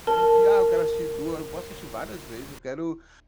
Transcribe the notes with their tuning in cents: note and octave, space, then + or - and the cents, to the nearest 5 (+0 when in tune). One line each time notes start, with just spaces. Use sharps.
A#4 -15 A5 -5